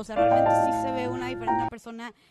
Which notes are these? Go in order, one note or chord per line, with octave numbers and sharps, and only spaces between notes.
A2 D5 F5
D#5 G5
F5 A5
A2
A#2
A2 G5 A#5